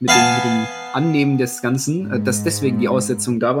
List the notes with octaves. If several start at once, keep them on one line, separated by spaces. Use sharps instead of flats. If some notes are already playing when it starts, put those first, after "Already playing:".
B3 F5 G#5 A5
G#2